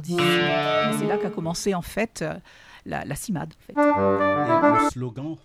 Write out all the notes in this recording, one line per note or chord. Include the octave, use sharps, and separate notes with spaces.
F3
D3
E5
D#5
A3
G#3
D4
G2
D5
D3
E4
D4
A4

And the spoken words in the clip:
difficile. Mmh. Et c'est là qu'a commencé en fait euh, la, CIMAD. En fait. Et le slogan